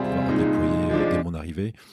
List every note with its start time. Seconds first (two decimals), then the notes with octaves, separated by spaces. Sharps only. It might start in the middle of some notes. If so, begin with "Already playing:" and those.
Already playing: C3 G3 C4 F4 G#4
0.28 A#2 G#3 D#4
0.89 F3 G#3 D4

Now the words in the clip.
pouvoir déployer dès mon arrivée.